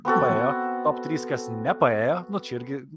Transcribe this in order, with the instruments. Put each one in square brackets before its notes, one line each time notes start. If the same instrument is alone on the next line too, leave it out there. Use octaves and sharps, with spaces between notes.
[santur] B3 C4 F#4 A4